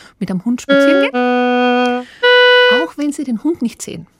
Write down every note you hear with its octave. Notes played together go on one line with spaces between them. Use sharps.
C#4
B3
B4